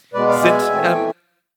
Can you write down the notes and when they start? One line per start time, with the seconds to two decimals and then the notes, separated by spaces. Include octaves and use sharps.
0.14 B2 G#3 B3 B4 D5
0.28 D5 F5
0.42 E5 G#5
0.71 E3 A3 C4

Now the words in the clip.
sind ähm,